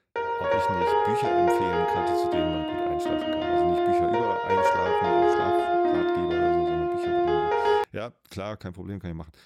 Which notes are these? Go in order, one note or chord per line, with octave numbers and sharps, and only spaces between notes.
A#4
C#5
A#4
A#4
G#4
F4
A#4
G#4
G#4
F4
D#4
F4
D#4
D#4
F4
F4
A#4
A#4
C#5
A#4
G#4
F4
G#4
G#4
F4
F4
D#4
F4
F4
F4
F4
G#4
A#4
G#4